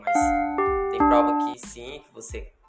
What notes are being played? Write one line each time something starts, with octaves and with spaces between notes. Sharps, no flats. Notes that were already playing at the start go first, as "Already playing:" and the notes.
F5
D4 F#5
G4
D4